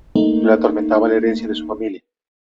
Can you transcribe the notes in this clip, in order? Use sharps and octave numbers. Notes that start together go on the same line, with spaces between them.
A3 A#3 D#4